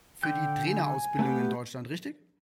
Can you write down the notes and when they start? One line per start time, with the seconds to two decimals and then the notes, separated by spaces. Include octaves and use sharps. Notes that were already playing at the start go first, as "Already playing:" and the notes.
0.23 D3 G5 G6
0.67 G#5
1.19 A3 B3 G4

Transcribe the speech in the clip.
für die Trainerausbildung in Deutschland, richtig?